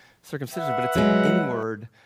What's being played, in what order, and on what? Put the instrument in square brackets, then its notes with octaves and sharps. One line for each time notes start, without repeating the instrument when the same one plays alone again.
[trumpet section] B4 E5 F#5
[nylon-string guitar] F#3 G#3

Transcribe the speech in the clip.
circumcision, but it's an inward